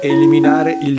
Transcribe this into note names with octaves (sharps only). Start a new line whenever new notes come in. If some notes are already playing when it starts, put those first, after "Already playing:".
Already playing: C#5
E4
C#4